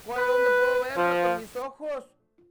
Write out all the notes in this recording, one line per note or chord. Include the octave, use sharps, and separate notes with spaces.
B4
F3